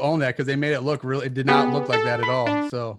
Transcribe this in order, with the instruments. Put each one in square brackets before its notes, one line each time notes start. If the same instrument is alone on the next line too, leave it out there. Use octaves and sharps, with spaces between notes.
[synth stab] B3 [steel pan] G4 G#4
[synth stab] A4
[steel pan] B5
[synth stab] D4